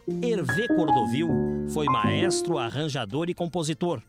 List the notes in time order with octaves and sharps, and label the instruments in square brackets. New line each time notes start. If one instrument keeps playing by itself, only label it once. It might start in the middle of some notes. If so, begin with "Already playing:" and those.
[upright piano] F3
G#6
D#4
G#5
A#2
D2
C6
G#1
F4